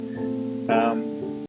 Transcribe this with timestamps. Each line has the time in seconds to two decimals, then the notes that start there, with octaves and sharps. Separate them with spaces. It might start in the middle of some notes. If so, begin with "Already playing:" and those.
Already playing: A#2 A3 C4
0.15 A#2 A3 C4
0.68 D3 A3 D4 G4
1.21 D3 A3 D4 G4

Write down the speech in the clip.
Um,